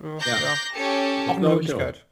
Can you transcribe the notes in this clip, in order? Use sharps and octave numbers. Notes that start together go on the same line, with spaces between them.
A#5 D6 F#6 G6 A#6 C7
C#4 G4 A4 A5 C#7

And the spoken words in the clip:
äh, ja. ja. Auch eine Möglichkeit.